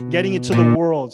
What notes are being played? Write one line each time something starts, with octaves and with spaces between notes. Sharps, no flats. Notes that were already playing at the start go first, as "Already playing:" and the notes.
Already playing: B2
A#2